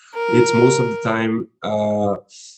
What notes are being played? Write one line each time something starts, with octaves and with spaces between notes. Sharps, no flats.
A#4